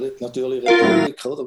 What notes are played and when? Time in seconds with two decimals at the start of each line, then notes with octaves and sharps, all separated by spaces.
0.66 F4 A#4 F5
0.82 A2 F#3 E4